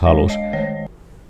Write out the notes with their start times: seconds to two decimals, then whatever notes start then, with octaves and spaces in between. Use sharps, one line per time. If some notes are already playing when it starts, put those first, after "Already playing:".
0.06 G#3 C#5
0.30 D#5
0.53 D#3 C#5